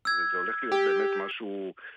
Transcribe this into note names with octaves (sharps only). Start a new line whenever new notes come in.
E6 G#6
G4